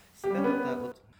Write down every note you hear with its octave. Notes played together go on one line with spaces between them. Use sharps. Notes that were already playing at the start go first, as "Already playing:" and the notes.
G4
G3
C#4
B3